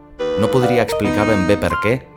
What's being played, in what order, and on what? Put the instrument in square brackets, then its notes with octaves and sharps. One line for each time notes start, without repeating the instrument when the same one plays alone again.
[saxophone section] D#2 B4
[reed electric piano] D5 F5 F#5
A#4 D#5
[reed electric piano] D2 B3 [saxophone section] D#4
[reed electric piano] C6 F6